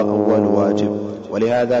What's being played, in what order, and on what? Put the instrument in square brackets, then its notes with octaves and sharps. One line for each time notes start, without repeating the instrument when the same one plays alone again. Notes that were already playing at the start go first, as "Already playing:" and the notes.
Already playing: [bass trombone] G#2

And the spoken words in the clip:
أول واجب. ولهذا